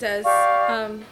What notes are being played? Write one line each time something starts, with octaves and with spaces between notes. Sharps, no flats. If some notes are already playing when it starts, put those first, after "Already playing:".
G4 D5 F5 C#6